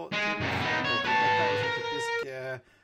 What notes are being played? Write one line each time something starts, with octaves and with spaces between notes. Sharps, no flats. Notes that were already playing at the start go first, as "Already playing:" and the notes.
G#3
F#2 A#2
B3 D#4
C#5
B4 A5
A#4